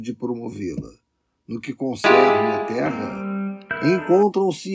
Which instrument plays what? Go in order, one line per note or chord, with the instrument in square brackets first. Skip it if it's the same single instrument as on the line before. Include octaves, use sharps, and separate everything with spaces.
[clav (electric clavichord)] G#3 E4 F4 G4
[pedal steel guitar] A#3 C4
G3
E4 A#4 E5 G6
D4 D#4 A4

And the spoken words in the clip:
de promovê-la. No que concerne à terra, encontram-se